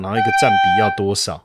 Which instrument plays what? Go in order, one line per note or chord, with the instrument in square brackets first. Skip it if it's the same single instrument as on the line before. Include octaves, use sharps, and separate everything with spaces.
[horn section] G5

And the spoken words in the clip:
哪一个占比要多少？